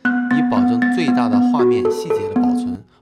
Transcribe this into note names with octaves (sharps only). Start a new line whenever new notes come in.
B3 F#6
B3 A6
B3
B3 A6
B3
B3
F#4
A4
A4
B3